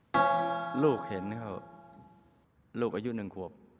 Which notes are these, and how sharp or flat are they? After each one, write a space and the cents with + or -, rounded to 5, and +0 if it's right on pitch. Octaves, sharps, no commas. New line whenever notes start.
F3 -45 C#4 +0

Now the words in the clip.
ลูกเห็นเขาลูกอายุหนึ่งขวบ